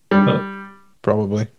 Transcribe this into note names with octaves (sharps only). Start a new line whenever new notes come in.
G3